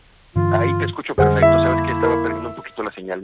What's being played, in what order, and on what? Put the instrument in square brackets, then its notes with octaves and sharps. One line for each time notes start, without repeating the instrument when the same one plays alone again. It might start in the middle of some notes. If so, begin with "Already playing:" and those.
[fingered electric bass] G2 D3 E3 [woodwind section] F4
[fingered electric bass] F2 D3 G3 [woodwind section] G#3 C#4 [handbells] G#4 C5 F#5
[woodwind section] A3 A#3 E4 [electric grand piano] E5
[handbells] A#4